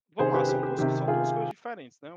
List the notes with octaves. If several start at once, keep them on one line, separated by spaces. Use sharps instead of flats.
C3 D#3 G#4 C5
G4 B4
G4
G4
C3 D#3 G4
F4 G#4